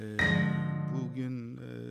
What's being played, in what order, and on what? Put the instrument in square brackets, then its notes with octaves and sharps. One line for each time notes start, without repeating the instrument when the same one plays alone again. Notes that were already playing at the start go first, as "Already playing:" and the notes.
[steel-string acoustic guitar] D3 F3 G#3 [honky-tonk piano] A#6